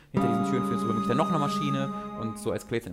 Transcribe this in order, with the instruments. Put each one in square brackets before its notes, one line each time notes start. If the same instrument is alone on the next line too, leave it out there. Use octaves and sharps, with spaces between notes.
[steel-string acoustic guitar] C#3 C#5 F5 [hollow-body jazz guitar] G3 [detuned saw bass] G#3 [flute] D#6